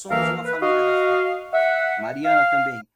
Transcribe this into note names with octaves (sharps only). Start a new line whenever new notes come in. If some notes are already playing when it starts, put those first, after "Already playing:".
D2 E3 A#3 A#4 E5 F5
B4
F#4 D#5 F5
E5 F#5
F5